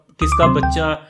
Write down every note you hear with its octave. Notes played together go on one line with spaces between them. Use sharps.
D2 D#6
D6
C3 F#3 C4 C6
D2 G5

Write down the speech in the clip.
किसका बच्चा